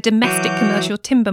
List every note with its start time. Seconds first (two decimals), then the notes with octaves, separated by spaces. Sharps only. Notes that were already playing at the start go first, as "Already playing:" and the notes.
0.24 E3 F#3 F#4 D6 G6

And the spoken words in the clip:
domestic commercial timber